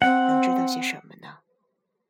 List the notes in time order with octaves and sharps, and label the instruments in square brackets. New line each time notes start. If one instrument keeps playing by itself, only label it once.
[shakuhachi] C4 [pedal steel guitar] F#5